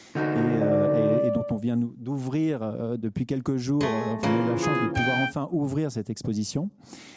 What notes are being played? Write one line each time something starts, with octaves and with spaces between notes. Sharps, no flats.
D3 D#4 F#4
D5
G#3 A3 G#4
C#3 E3 F3 A#3 F4
G#4
D#4 C#5 G5